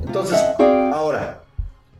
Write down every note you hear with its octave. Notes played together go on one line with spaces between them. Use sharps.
C3 F4
F2 G#3 C#4 D#5 E5 F#5
C4 F#4 G#4 D5 F5 G5